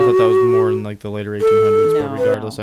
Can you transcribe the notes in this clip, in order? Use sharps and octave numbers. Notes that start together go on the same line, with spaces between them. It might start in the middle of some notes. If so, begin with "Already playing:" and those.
Already playing: F#4
A4
B4